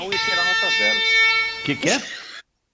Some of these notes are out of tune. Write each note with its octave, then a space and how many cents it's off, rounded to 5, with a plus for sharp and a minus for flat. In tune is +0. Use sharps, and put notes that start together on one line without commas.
A4 +35